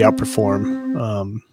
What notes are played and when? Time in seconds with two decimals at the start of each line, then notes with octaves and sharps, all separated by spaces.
0.01 C4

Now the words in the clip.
outperform um,